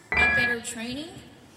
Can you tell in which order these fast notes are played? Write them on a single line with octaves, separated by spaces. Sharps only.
B6 D7 G#6